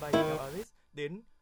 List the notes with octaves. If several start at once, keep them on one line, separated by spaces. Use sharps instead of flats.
D#3 E4